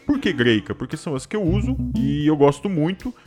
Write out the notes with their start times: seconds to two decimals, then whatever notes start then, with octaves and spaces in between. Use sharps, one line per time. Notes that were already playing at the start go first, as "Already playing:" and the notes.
0.09 C#4
0.24 D4
1.48 C2 B2
1.64 C4
1.79 B3
1.94 A3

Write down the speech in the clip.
Por que Greika? Porque são as que eu uso e eu gosto muito.